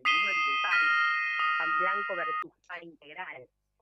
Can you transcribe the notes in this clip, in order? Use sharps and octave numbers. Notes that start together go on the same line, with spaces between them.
D#6 B6 C7 D#7 E7 G7
F6 A#6 B6 D#7
D#6